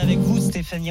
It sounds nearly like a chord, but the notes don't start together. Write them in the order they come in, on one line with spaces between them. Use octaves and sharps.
C#3 F#3 G3 A#3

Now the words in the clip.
avec vous, Stéphanie